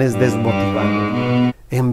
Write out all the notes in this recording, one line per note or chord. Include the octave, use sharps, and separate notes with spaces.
G2 G3
G2 G3
G#2 G#3
B2 B3